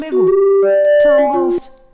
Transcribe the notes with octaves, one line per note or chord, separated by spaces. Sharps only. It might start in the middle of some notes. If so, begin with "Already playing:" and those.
F#4
G4
D5
D5
G#5
F4